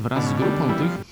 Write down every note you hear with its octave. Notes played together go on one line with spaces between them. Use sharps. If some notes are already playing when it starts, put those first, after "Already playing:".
B2 D3
C#3
D3
G3
E3 G3
F3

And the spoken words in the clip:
wraz z grupą tych